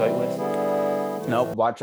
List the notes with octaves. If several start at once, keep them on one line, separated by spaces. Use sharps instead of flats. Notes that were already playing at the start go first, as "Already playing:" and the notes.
Already playing: C3 E3 G3 C4
D3 G3 B3 E4 G#4
A2 E3 A3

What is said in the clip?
out with? Nope. Watch